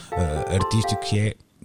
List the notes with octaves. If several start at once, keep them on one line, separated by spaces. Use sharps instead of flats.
A4 F5 A5
G4 C5 G5
A4 A5 C6
G4 F5 G5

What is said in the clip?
ah, artístico que é